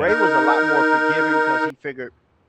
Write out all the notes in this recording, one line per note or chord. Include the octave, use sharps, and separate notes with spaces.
D#4 A#4